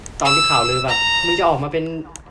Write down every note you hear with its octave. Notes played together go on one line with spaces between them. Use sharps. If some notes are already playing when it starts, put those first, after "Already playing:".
E6
A#5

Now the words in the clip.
ตอนที่ข่าวเลยแบบ มึงจะออกมาเป็น